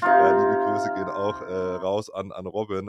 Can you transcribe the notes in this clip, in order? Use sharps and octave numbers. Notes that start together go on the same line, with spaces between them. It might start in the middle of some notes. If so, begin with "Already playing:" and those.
C3 D#4 F4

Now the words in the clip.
Ja, cool. liebe Grüße gehen auch äh, raus an, an Robin.